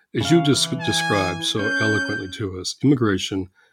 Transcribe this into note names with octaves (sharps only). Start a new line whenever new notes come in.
C#3 F5
E3
G#5
C#4 G6